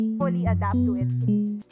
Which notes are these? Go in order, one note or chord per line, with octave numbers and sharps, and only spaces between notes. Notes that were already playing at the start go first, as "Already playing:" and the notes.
Already playing: A3
F3
F#2
B3
B2
G#3